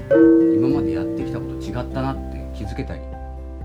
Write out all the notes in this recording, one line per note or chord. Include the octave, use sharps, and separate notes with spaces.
E4 A#4 C#5